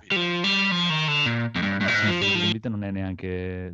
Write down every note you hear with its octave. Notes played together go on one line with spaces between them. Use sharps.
G3
F3
G3
F3
D#3
D3
A#2
F2
G2
G2
A#2
G#2
F3
G3
F3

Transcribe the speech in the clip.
Vita, comunque, credo. No, sì, PlayStation Vita non è neanche...